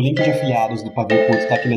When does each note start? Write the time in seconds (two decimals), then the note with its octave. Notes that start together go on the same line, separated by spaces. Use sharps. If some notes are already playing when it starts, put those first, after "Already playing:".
0.16 C5 D#5 G5 B6
1.10 A4 C5 E5 G5 A#6
1.33 A6
1.56 A#6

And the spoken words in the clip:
link de afiliados do Pavio Curto tá aqui na